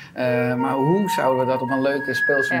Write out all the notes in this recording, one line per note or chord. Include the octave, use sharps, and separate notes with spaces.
A#4
A#5
G#6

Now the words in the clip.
ja. Maar hoe zouden we dat op een leuke, speelse Ja.